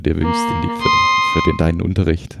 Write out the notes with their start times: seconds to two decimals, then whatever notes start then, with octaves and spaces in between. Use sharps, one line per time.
0.22 A#3
0.81 C6 D#6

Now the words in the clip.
dir wünschst die, für, die, für den, deinen Unterricht.